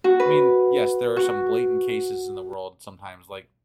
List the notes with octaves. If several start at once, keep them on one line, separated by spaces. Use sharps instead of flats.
F#4
B4
F#4